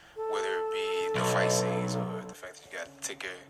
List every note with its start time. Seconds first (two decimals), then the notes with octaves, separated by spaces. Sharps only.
0.16 A4
1.15 B1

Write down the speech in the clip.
whether it be the fight scenes or the fact that you got to take your